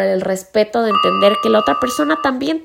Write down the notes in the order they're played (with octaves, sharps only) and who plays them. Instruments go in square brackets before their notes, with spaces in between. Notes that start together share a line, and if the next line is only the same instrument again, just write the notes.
[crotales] D6 D#6